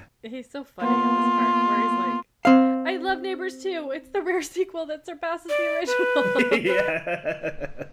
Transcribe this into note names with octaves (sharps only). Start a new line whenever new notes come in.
A#3 B3 F4
C4 F5
D5
B4
B4